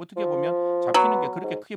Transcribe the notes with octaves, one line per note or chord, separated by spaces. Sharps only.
F3
F#3 B3
G#2